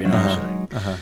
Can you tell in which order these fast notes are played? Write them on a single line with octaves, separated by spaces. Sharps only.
F#3 G#3 D#4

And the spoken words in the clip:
You know, Uh-huh, It's like,